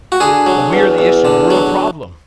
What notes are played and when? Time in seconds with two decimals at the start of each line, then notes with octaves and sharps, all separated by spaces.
0.12 F#4
0.20 D3 G#4
0.46 F#3
0.73 E2
0.98 E2
1.25 D3
1.50 F#3